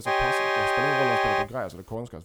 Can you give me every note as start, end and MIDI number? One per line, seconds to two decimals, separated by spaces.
0.06 1.41 67
0.06 1.41 73
0.06 1.41 75
0.06 1.41 79
0.06 1.41 80
0.06 1.41 84